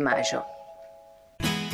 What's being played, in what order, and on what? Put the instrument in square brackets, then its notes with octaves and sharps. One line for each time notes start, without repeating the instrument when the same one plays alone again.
[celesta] C#5 E5 G#5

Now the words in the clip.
Mayo.